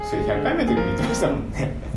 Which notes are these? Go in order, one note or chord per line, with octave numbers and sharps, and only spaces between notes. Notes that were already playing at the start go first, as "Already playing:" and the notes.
Already playing: G#4
G#3
D3
D#2
G#4
F3 A#4
C4
A#4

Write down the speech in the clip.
それ100回目の時も言ってましたもんね。